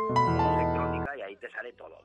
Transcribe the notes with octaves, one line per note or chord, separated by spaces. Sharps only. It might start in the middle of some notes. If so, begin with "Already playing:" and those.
Already playing: A3 C6
B2
B5
E2
A5
D#4